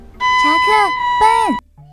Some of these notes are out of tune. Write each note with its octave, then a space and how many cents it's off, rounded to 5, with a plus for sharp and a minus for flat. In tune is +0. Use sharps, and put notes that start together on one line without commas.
B5 +30
B5 -15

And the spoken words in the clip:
：“查克，笨。”